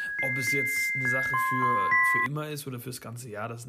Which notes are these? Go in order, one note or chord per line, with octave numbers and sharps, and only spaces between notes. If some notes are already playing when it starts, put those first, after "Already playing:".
Already playing: G#6
C7
C7
C7
G#6
C6
C6
B6